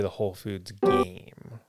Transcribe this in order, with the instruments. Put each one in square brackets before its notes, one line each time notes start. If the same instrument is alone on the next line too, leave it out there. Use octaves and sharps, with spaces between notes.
[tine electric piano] F#3 B3 [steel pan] G4